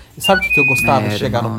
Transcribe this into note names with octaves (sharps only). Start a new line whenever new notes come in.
F7
F#6
D7
D#7